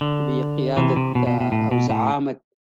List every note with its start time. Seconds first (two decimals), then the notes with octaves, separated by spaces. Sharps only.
0.01 D3
0.77 C3 E3
0.96 C3
1.15 B2
1.27 B2
1.41 B2
1.52 A2
1.71 B2
1.90 A2